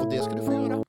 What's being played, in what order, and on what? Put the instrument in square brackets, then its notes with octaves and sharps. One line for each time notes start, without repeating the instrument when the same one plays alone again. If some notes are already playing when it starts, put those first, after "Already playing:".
Already playing: [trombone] A2 [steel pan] E4
[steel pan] G#4
C#4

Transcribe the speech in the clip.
Och det ska du få göra.